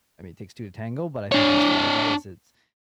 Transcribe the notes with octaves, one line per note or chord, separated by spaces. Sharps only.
D4 C#5